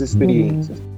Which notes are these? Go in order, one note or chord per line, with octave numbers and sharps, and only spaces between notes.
G#2
F#3
D#3